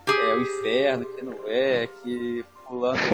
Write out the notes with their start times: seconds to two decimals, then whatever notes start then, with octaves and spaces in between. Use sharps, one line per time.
0.07 G4 G#4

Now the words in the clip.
é o inferno, que não é, que pulando